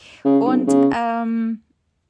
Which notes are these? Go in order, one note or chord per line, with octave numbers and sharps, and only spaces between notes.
C#3
B1
C#3